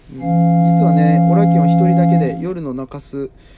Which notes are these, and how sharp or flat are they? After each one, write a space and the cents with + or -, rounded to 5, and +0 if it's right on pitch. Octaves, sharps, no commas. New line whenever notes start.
E3 +30 C#4 +0 F5 +0